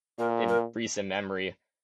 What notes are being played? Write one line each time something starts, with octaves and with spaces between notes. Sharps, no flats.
A#2 A#4
A#4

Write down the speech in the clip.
in recent memory.